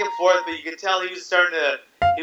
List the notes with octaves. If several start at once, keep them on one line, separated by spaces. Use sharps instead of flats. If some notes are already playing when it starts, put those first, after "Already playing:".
Already playing: A#5
F5